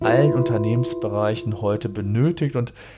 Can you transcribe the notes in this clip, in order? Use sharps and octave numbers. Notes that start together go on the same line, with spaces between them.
E4 F4 G4 B4